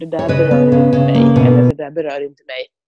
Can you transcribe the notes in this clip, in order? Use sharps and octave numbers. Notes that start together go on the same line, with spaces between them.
C#5
C#3 B4 D#5
B3
C#3
C#3
A#3
B2